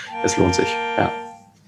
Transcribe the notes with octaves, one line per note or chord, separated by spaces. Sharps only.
A#3 G5 A5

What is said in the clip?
es lohnt sich, ja.